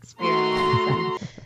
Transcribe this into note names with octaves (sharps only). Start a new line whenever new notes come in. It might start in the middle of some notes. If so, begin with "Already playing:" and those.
A3 F#4 A#5 C6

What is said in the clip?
experience. And